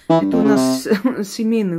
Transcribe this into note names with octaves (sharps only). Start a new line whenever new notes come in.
E3
G2
F2
C#3
C3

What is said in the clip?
Это у нас семейное.